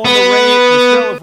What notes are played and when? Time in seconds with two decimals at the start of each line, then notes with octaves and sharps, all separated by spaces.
0.05 B3